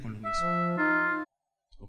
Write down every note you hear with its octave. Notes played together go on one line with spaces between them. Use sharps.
E5
F3
D#4 F4